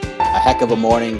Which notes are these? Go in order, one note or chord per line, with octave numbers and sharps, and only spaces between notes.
A5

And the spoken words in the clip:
a heck of a morning.